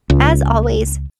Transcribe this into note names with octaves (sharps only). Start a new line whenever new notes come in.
C#2